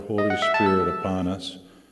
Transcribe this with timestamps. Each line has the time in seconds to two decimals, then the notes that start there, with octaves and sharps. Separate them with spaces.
0.18 D#5
0.30 F#5
0.42 E5
0.54 A5
0.66 E6